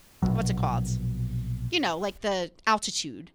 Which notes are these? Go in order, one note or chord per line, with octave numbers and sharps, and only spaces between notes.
A#1 B2 F#3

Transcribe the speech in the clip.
what's it called? You know like the altitude.